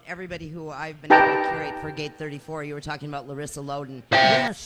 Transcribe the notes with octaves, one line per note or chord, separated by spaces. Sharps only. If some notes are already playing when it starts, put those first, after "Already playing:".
D#4 G4 B4 G5 A5 A#5
C5 E5 F5 G5